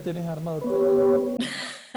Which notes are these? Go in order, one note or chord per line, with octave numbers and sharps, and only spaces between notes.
B3 G4 B4 C#5